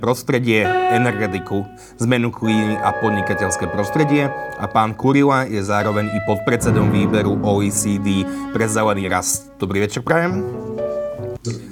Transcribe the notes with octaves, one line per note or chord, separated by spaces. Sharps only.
F#4
C2 A#2 C#5 D5 G#5
E5
B1 A2 C3 F3 F#3
G#1
C#4
B2
A3
D5
B2